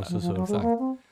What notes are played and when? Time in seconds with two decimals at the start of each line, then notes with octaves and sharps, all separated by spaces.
0.08 F3
0.21 F3
0.35 F#3
0.48 G#3
0.61 A#3
0.79 C4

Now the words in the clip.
också surfa. Exakt.